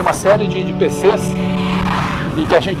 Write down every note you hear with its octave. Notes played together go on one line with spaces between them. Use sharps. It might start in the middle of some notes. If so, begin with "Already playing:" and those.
D3 F#3